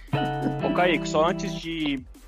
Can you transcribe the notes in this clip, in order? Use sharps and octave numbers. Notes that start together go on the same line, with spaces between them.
C#3 D#4 A4 C5 D#5 F#5
E3 G3 E4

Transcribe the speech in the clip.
Ô Kaique, só antes de